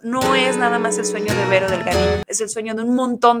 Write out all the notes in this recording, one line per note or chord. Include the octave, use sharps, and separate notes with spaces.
F#3 D4 D#4 G#4 A4 B4
B2 F3 F#4 A#4 G#5
A3
E2 G#2 F#3 G#4 D5 F#5